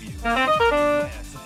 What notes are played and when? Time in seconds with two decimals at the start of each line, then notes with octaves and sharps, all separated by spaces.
0.24 A#3
0.36 C4
0.48 D#5
0.59 A#4
0.71 D4